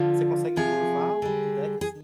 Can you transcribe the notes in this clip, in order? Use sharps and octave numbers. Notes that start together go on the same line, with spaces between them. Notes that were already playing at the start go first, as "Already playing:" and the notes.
Already playing: D3 F3 F4
C3 F3 G#4
D3 G3
G#4